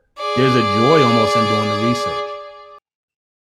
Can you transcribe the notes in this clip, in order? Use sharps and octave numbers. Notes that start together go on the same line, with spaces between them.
G#4 D5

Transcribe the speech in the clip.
there's a joy almost in doing the research.